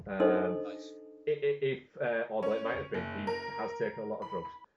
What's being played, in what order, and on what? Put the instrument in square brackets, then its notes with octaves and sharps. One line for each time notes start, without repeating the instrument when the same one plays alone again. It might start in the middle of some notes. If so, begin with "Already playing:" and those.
[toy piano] D4 D#4 A4 C5 D#5
[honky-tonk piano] C#4
F#1
A#4
B5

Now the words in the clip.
Um, Nice. If, uh, although it might have been, he has taken a lot of drugs.